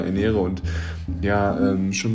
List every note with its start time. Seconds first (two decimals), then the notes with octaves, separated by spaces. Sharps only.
0.16 E2 C#4
0.63 E2
1.08 E2 C#4
1.50 B3
1.54 C4